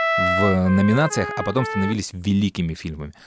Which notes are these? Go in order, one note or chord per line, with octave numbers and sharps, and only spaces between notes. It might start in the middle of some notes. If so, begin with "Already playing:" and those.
Already playing: E5
C5
G#4
A4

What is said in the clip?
в номинациях, а потом становились великими фильмами.